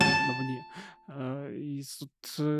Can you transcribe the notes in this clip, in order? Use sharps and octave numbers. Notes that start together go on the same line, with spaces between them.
A5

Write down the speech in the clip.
на воді. І